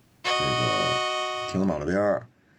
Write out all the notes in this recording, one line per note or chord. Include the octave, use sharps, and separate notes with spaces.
F#4 D#5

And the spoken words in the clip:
这个停在马路边。